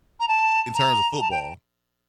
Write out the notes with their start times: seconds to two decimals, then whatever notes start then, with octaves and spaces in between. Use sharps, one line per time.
0.20 A#5
0.28 A5
0.75 A#5
1.21 A5
1.31 G5